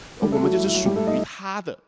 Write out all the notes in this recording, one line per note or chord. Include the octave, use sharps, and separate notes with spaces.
G3 G4
A3 A4
F#3 F#4
E4
E4
F#3 F#4
G3 G4
A3 A4
D#4 D#5